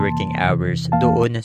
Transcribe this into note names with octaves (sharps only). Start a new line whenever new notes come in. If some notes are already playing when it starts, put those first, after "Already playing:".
Already playing: F2 C3 E3 A#3 A5 C6
E2 C3 E3
E2 E3 A#3 F5 A5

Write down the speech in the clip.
working hours doon